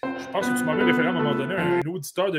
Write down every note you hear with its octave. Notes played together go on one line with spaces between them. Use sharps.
C4 C5
B3 B4
A4
B3 B4
A3 A4
F3 F4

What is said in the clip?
je pense que tu m'as même référé à un moment donné à un, auditeur de